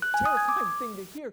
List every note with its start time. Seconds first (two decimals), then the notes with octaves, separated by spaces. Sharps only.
0.02 F#6
0.14 G#5
0.25 D#6
0.37 G#6
0.49 D6